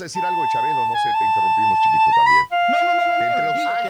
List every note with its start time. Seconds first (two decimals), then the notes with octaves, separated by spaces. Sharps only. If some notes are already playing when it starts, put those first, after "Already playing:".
0.16 A5
0.94 G#5
1.14 A5
2.13 A#5
2.26 B5
2.52 F5